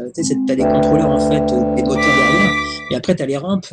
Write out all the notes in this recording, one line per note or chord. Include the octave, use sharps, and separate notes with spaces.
G#3 C4
D2 B4 E5 G5
D6 B6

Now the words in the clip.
tu sais t'as les contrôleurs en fait des moteurs derrière. Et après t'as les rampes.